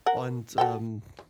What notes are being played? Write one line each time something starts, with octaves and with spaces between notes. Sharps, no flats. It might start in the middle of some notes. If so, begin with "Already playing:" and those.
A#4 F#5
F#4 A4 G5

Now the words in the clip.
Und ähm,